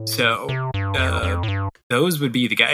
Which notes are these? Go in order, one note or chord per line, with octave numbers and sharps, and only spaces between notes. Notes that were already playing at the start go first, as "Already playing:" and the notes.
Already playing: A2
C3
G2
F2
F2
A2
G2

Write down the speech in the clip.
So uh, those would be the guys.